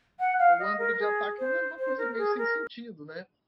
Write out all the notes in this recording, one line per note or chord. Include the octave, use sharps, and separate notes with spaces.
F#5
F5
D#5
A#4
G#4
C5
C5
A#4
G#4
A#4